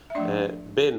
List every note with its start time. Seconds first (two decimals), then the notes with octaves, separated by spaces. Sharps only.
0.10 E5
0.15 F3 A3 D4 D5